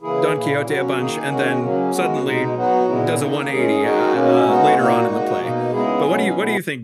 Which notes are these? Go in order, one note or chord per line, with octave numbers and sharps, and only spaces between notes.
C#3 E3 A#3 E4 G#4
A#2 A#3 E4
F#3 C#4 F#4
D#3 A#3 D#4 G#4
D#3 G#3 C#4 F#4
C#3 F#3 A#3 C#4
G#3 B3 F#4
B2 G#3 D#4
F#3 B3 D#4 F#4
A#2 G#3 B3 E4
D#3 A#3 D#4
G#3 C#4 G#4
D#3 G#3 D#4 F#4
B2 A#3 C#4
G#3 B3 D#4 F#4
A#2 A#3 D#4 F#4
G#3 D#4 F#4
B2 A#3 D#4
C#3 G#3 B3 E4 G#4
B2 F#3 C#4
B2 G#3 B3 E4